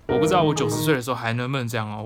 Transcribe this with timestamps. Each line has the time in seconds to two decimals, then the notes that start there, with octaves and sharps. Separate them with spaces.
0.09 G2 A#4
0.25 D#3
0.40 D#3
0.56 D#3 G#4
0.71 D#3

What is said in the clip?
我不知道我九十岁的时候还能不能这样哦。